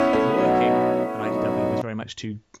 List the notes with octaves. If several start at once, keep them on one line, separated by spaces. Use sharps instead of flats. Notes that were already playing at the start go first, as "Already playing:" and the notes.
Already playing: B3 C#4 E4
A3 C#4
B2 F#3 B3 D#4 F#4
B2 F#3 B3 D#4 F#4